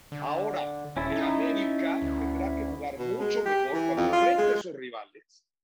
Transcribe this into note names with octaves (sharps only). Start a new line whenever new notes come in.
D3
D#1 C#4 E4 A4
D#4
D2
B2
G#3
G4
E3
F2
F4
G#3